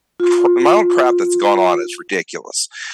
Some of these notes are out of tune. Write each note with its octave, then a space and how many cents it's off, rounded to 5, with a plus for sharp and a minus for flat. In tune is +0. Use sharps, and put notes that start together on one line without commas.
F4 +15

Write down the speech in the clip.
cr- amount of crap that's gone on is ridiculous.